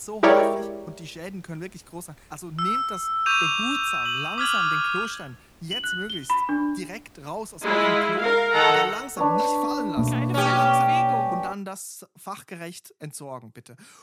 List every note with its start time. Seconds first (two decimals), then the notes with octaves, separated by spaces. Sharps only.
0.23 G#3 E4 G4 A#4 C#5 D5
2.59 E6
3.26 C#6 D6 G6 D#7 F7
4.02 D6 F#7
4.38 D6 F6 G#6 F#7
5.71 F#7
5.84 F#6
6.10 G7
6.30 B5
6.49 D4
7.62 G#3 E4 F4
8.18 A#4 F5
8.52 D#3 A4 F#5 A#5
9.17 D4 B4 C#5
9.97 B2 A3 A#3
10.34 C#4 G4